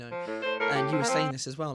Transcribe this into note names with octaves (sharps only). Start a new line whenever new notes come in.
F3
A2
A2 C5
A2 A#4
A2 G4
F3 C4
A#3
F3 C4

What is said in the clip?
know, and you were saying this as well.